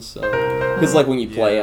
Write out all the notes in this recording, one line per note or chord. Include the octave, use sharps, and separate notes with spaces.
C5
C2 A#4
C5
F#3